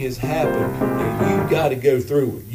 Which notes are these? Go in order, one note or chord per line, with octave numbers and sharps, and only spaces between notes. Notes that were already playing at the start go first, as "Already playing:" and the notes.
C3
G3 A#3 F4 C5
C2
A#2 G#3 C4 G4
G#1
G#2 G3 D4 G4
G1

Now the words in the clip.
has happened and you've got to go through it.